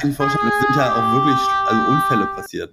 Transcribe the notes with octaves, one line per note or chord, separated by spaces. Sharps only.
G#4
G4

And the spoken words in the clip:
Nicht vorstellen. Es sind ja auch wirklich also Unfälle passiert.